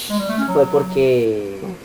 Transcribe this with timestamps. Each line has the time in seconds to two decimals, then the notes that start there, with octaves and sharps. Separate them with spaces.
0.10 G#3
0.19 G3
0.29 A3
0.38 C#4
0.48 F#3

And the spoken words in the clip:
fue porque,